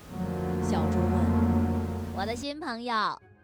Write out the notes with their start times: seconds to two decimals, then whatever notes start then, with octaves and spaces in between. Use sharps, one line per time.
0.10 F2 D3 F3 F#3 A3 A#3